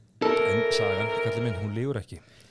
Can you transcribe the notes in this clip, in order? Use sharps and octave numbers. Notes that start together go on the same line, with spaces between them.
F2 E3 A4 A#4